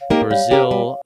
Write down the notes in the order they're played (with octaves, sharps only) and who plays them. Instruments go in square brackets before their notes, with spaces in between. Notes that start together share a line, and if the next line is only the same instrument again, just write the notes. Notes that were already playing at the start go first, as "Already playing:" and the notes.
Already playing: [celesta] C#5 F5
[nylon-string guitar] A#3 D#4 G4 A#4
[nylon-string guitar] G3 [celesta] C#5 F5
[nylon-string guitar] C#4 G4 A#4
G3